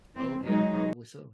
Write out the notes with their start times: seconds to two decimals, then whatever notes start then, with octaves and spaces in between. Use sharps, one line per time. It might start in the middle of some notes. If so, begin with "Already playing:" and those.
0.14 E3 C4
0.45 F#3 G#3 D#4